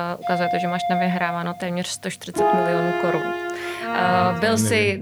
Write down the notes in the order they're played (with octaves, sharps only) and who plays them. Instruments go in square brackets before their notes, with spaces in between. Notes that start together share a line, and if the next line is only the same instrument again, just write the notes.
[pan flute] F5
[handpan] E4 G#4 [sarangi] F4
[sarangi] A#3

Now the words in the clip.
ukazuje to, že máš navyhráváno téměř 140 milionů korun. No, Byl jsi